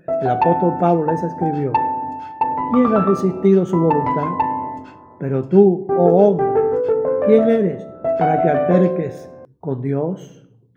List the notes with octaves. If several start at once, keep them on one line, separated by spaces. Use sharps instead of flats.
E5
F#5
A5
A5
G5
A5
A5
B5
D6
D6
E6
D6
B5
A5
B5
C6
A5
G4
A4
G4
A4
B4
A4
C5
D5
E5
E5
F#5
E5
D5
C5